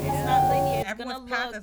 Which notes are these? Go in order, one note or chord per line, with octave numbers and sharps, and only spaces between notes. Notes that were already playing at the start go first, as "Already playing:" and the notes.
Already playing: G1 F2 C#3
G#5
F#5
G5
C#5